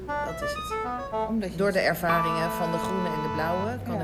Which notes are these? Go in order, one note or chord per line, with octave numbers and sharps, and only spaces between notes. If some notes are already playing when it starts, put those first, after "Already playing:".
D4
E5
D5
D#6
A4
B3
C#5
A3
A3 A4 B4 D6